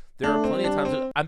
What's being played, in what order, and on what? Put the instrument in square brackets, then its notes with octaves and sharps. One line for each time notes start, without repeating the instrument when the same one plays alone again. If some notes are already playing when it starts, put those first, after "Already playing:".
[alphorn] A3 [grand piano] D4
[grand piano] C4
[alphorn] G3
[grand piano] D4
C4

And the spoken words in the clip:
there are plenty of times. I'm